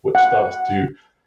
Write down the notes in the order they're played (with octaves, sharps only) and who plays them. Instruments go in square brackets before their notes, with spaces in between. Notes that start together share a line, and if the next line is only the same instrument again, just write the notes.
[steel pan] F#5